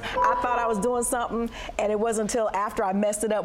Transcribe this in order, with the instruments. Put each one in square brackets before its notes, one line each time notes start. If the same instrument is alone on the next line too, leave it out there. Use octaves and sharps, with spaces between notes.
[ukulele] A4 C5 B5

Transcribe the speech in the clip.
I thought I was doing something, and it wasn't until after I messed it up